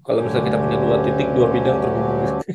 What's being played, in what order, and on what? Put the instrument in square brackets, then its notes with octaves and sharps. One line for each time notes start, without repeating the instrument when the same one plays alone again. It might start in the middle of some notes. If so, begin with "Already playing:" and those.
[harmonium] D2 G2 D3 F#3 C#4 G4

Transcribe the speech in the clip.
Kalau misalnya kita punya dua titik, dua bidang terhubung gitu.